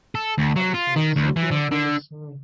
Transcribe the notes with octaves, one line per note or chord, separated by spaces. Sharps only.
A4
D2
F#3
F4
D#3
D2
E3
D3
D3